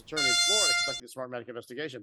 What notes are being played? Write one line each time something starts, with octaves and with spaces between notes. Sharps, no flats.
F5